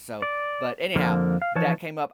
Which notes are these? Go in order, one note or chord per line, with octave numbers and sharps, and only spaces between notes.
D5
F2 D3 F3 A#3
F5
E3 F3 D#4 C#5 A5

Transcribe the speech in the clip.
So, but anyhow, that came up.